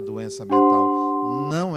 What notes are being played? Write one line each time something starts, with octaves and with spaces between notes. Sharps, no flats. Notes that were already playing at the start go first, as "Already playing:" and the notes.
Already playing: G4
D4 G4 C5 F#5 C6